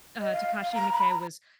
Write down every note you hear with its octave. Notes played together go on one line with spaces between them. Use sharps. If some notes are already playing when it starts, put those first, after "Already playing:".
D#5
F5
F5
A#5
B5
A#5